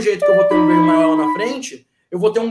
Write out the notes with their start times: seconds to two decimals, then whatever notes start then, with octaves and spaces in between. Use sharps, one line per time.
0.22 D5
0.51 D#4 B5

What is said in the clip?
jeito que eu vou ter um ganho maior lá na frente, eu vou ter um